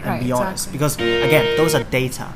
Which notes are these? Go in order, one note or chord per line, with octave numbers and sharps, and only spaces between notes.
A#2 D#4 F4 A#4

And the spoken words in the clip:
and right. be honest. exactly. Because again, those are data.